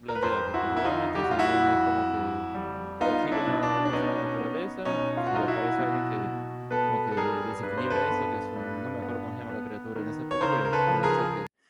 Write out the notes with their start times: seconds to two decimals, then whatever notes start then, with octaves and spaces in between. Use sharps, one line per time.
0.08 A#4
0.15 B4
0.22 F2 A#4 C5
0.54 E4 F#4
0.70 F2
0.77 E4
0.85 D#4 F4
1.15 G3 G4
1.23 F#4
1.31 F4
1.39 E4 F#4
1.62 F2
2.09 F2
2.54 G3
3.01 B3 D#4 F4
3.32 D4 E4
3.48 B2
3.63 D4
3.85 D4
3.93 B3 C#4 D#4
4.39 B3
4.85 B2 C#4 D#4
5.17 F4
5.27 F#4
5.33 F#3 D#4 F4
5.47 E4 F#4
5.78 B2
6.24 B2
6.71 B3 A4 B4
7.12 A4
7.17 G3 G#4 A#4
7.63 G2 B4
7.78 C5
7.90 A4 B4
8.11 B3
8.56 G2
9.02 B3
9.49 B3
9.95 D#3
10.31 C#5
10.41 C#3 A#4 C5
10.65 A#4
10.73 A4 B4
10.87 F3
11.03 G#4 A#4